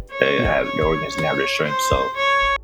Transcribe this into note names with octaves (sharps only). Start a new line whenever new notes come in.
C#5
C#5
C#5
C5
C#5